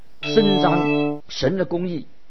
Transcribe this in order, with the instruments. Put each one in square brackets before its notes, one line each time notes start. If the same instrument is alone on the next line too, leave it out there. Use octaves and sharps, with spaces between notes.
[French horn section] D3 [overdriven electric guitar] E5